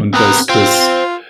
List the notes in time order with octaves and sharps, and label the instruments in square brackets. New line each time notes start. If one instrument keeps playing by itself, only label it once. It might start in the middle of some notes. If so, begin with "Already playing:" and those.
[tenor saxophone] B3 [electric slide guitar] C4 A#4 A#5
[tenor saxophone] F4 [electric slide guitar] C5 G5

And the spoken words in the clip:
und dass das